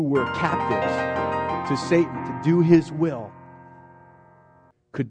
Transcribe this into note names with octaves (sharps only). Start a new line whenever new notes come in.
F2 C3 G3 A#3 D#4 C6 F6
C6 F6
C6 F6
F2 C3 G3 A#3 D#4 A#5 D#6
G5 C6
D#5 G5
F2 C3 G3 A#3 D#4 C5 F5
D#5 G5
F2 C3 G3 A#3 D#4 G5 C6
A#5 D#6
C3 F3 D#4 G5 C6
G5 C6
C3 F3 D#4
C3 F3 D#4